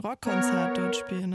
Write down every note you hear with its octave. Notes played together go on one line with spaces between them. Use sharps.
B3 A#4 C#5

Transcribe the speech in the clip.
Rockkonzert dort spielen.